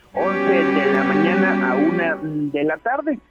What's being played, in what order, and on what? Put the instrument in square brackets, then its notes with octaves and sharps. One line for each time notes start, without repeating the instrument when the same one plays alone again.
[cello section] G3 B3 C#4 F#4 G4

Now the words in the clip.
11 de la mañana a 1 de la tarde.